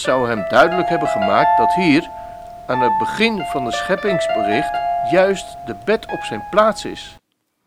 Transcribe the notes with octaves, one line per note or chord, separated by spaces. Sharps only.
D5
E5
G#5
F5
G#5
E5
F5
A5
A5
F5
D5
D5
E5
F5
G#5
F5
G#5